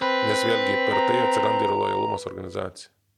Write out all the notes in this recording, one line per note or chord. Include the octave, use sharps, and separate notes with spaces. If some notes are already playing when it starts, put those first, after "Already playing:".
C4 B4
A#5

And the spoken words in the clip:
nes vėlgi per tai atsiranda ir lojalumas organizacijai.